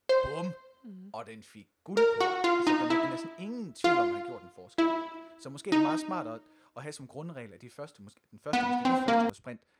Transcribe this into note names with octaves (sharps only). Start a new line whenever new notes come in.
C5
A#4
F#4
F4
D#4
E4
F4
E4
D#4
B3
C4
A#3